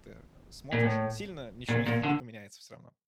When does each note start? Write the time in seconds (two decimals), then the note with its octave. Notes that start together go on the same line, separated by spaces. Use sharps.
0.73 A#2
0.84 A2
1.69 A#2
1.86 A#2
2.03 D3